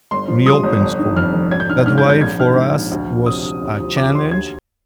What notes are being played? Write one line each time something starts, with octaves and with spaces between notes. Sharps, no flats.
G1 C6
F3
G2 D#6
G1
F1
D#3
F2 F6
F1
G#1 G#6
G6
D#3 F6
G#2 F6
G6
G#1
G6
A#1 G#6
D#3 F6
G#2
A#1
D2
F3
C3 D#6
D2
D#2
F3
D3 D6
D#2 C6
D2 G#6